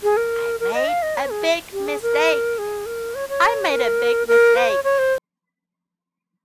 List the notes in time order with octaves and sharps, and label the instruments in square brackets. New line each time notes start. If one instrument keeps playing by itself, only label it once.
[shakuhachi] G#4
A#4
A#4
D#5
F5
D#5
C#5
G#4
G4
G#4
A#4
G#4
A#4
C#5
C#5
A#4
A#4
C5
C#5
C#5
C5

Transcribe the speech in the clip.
I made a big mistake. I made a big mistake.